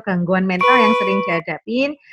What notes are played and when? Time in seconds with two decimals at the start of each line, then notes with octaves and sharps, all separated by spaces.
0.61 B4 C#6 D7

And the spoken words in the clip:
gangguan mental yang sering dihadapi